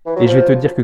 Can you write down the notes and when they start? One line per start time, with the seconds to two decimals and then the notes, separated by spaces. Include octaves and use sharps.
0.06 E3
0.16 F#3
0.26 F3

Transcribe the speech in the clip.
Et je vais te dire que